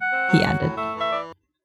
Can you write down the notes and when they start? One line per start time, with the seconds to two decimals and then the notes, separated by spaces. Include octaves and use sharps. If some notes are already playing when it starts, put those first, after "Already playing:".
Already playing: F#5
0.11 C4
0.27 F#3
0.43 F#3
0.59 A2
0.76 A3 E5
0.93 E3 E5
1.09 E3 D5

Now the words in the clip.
he added.